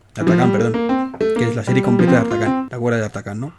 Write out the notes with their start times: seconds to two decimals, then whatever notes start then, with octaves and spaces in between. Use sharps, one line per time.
0.20 E3
0.27 F3
0.42 G3
0.58 A3
0.74 A#3
0.89 C4
1.21 A3
1.36 A#3
1.67 G3
1.84 G3
1.99 F3
2.08 C4
2.16 A#3
2.31 F4
2.46 C4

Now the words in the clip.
D'Artagnan, perdón. Que es la serie completa de D'Artagnan. ¿Te acuerdas de D'Artagnan, no?